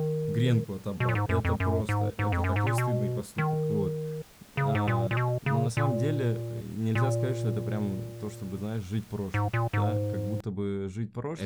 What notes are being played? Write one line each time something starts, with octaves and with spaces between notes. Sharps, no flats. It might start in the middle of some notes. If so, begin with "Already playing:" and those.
Already playing: D#3
B2
A#2
G#2
F#2
F2
F#2
G#2
G#2
F2
F#2
G#2
A#2
B2
D#3
C#3
G#2
A#2
A#2
B2
C#3
A#2
A#2
G#2
A#2
G#2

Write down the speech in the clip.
гренку отобрал. Это просто, это такой стыдный поступок, вот. А, но на самом деле э, нельзя сказать, что это прям то, чтобы, знаешь, жить прошлым, да, как будто бы жить прошлым.